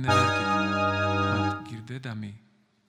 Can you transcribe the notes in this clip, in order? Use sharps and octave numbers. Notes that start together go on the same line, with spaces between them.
G2 D#4 G#5 D#6 F6